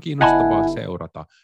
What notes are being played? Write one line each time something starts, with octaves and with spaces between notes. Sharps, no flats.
G1 E4 D#5 F#5 G#5 A5 B5